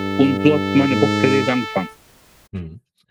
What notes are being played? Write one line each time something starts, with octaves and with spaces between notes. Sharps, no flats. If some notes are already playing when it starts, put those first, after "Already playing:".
Already playing: G2 A4
A4
G#2